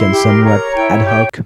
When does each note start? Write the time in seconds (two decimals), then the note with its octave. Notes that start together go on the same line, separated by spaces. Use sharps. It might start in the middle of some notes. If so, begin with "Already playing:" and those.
Already playing: E4 C6
0.09 G4
0.25 A#4
0.42 C#5 A#5
0.58 C#5
0.73 E4 G5
0.90 C#5
1.05 G4 G5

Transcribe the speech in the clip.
and somewhat ad hoc